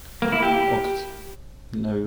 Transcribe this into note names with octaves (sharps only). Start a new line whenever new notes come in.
A#3
E4
G4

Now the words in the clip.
Och nu